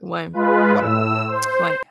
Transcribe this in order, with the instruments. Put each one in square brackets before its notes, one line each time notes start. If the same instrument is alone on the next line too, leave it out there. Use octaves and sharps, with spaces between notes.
[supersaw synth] G#3 F4 B4
A2 E6
C5